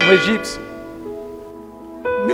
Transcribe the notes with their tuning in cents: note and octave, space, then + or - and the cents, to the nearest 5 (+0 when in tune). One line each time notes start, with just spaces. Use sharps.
D4 -45 B4 +0 G5 +0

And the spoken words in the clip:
um egípcio. Me